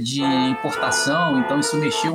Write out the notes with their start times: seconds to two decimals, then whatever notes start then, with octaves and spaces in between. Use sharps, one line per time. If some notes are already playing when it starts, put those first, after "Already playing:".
0.18 D2 C3 F3 A4
0.68 A#4
0.75 D2 C3 F3 B4
1.33 D2 C3 F3 B4
1.61 A#4
1.90 C3 A4